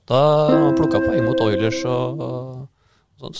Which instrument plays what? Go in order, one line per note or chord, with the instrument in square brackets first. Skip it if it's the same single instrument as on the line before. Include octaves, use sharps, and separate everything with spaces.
[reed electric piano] C4 E4 [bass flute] C5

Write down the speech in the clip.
Da plukka poeng mot Oilers og, og sånn.